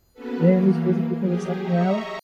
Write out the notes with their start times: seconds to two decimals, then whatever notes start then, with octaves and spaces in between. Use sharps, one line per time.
0.13 A#3 B3 C#4 F#4 A4 B4
0.46 E3 A#3
1.17 F#3 G4 G#4
1.62 D#5 E5 A#5 C#6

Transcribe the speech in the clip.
E aí a minha esposa foi conversar com ela,